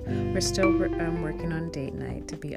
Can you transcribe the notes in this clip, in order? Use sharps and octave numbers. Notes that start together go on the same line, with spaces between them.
G1 B2 G3 F4
E4